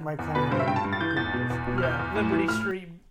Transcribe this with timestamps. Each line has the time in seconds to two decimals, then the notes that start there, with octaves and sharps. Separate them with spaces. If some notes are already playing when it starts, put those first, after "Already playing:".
0.19 E2
0.35 B2 B4
0.51 G2 C5
0.59 E5
0.68 G2 G5
0.76 A5
0.84 G2
0.93 A6
1.01 E3 G6
1.11 G6
1.17 E2 A6
1.33 B2
1.50 E2
1.67 B2
1.78 F6
1.83 E2 G6
1.99 E2
2.15 A2
2.32 E3
2.48 A2 F6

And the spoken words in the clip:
my Clarion. Uh, who knows? yeah, Liberty Street